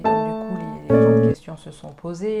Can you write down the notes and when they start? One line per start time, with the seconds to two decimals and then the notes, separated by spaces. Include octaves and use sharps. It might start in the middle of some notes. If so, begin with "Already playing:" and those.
0.04 A3 A5
0.90 A#2 A3 C#4 A4 D5